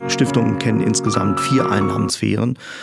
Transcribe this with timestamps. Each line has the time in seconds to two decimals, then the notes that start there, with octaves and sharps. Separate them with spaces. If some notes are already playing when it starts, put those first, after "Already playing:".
Already playing: C#3 F#3 A#3
0.26 C#3
0.70 F#3 A#3
1.07 D6
1.14 C#3 E6
1.37 E6
1.58 F#3 A#3 D6
1.81 C#6